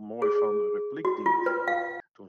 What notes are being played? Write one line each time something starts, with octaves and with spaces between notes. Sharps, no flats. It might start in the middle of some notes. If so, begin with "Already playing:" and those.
G#4
F#4
F4
B4
F5